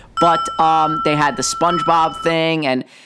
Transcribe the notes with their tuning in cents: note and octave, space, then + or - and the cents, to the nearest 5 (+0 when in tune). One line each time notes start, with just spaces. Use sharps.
E6 +30
E6 +0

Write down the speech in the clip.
but um, they had the SpongeBob thing and